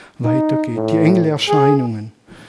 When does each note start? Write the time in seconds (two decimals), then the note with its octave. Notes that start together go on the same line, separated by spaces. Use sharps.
0.24 D#4
0.76 A2
1.48 G#4